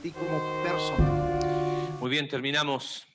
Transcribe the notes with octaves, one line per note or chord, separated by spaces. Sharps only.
D#3 F#4 C5
D3 F4 F#4 D5